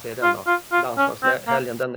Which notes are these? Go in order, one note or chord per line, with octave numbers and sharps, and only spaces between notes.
F4
F4
F4
C#4
C4
A#3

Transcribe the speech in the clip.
säger den då, landslagshelgen, den